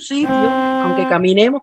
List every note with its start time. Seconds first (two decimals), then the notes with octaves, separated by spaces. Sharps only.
0.25 C4